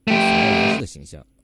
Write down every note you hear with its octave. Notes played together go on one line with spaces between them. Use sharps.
A3 G4